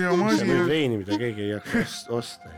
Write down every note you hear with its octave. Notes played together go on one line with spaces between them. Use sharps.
F#4
F4
D#4
F4
D#4